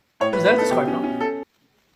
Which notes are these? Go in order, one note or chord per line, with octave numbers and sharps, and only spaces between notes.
A2 C#5
B4
A2
B4
B3 A4
B2 G4
C#4
C#4
A4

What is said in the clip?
Sub-Zero do Scorpion.